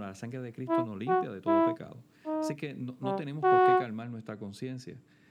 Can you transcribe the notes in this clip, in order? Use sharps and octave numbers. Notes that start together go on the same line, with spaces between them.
E4
F#4
E4
D#4
G3
F#4